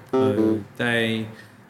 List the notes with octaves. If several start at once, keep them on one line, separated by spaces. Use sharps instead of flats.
C3
A2